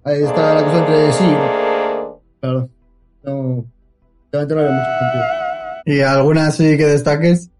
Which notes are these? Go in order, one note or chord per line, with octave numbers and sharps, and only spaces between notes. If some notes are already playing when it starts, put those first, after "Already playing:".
D#3 A3 A#3 D4 G#4 C5
E5 F#5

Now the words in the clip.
Ahí está la cosa entre sí y no. Claro. No, realmente no veo mucho sentido. ¿Y alguna así que destaques?